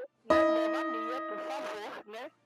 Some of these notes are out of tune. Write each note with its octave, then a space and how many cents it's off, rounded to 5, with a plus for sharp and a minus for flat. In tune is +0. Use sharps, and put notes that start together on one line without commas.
E4 -15 D#5 +0